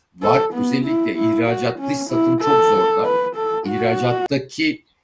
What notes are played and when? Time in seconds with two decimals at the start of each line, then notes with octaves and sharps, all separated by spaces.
0.23 A4
0.54 B3
0.85 E4
1.17 E4
1.48 F#4
1.79 C#4
2.10 E4
2.42 A4
3.05 B4
3.36 A4
3.67 F#4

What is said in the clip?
var. Özellikle ihracat dış satım çok zorda. İhracattaki